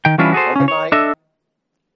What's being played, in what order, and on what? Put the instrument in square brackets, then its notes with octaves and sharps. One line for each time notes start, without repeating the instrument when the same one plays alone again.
[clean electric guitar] D#3 G5
E3 G3 C#4 D4 E4 F4
F#4 G#4 A4 C5
C#3 C#4
C#5
D4 A4 D#5 E5